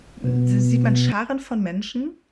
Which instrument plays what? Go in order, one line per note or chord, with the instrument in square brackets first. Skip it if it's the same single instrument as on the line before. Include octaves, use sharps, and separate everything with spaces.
[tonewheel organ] B2